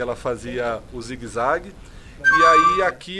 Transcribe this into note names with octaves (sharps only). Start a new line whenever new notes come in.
G6
C#6
D6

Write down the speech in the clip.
ela fazia o zigue-zague. E aí aqui